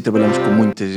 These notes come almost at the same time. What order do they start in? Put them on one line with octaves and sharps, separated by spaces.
C4 G3 F4 C3